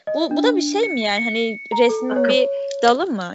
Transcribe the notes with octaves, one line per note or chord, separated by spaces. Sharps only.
D#5
D4
C#7
C#7
A#5
A4
C#5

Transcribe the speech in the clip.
Bu bu da bir şey mi yani? Hani resmin Akım. bir dalı mı?